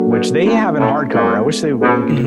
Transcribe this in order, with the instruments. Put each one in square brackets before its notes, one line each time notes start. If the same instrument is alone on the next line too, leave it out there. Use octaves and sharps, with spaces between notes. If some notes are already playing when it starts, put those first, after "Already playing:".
Already playing: [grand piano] F#3 A#3 D4 F#4 A4
[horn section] B2
[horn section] A#2 [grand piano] A3 C#4 E4
[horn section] A2
[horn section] A#2 [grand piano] G#3 B3 E4 A4
[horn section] B2 [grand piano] A#3 C#4 F4 G#4 C5